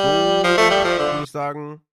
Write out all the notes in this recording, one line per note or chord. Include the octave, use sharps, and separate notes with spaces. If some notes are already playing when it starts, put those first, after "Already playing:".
Already playing: G3
F3
A3
G3
F3
D3